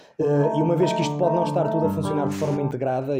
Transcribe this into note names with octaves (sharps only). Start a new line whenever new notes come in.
D3
A3 D#4
D3
A3 D#4
D3
A3 D#4
D3
A3 D#4
G2
D3 G3
G2
D3 G3